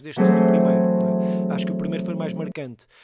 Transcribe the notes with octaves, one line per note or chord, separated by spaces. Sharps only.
E3 F#3 A3 C4 G#4 C5